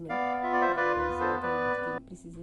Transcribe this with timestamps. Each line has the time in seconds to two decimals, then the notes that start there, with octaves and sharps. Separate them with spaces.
0.09 B3 D5 F5
0.43 F4 E5
0.53 D5
0.61 C5 E5
0.76 F4 B4 D5
0.99 B4
1.09 B3
1.20 A4 C5
1.42 B3 B4 D5
1.76 B3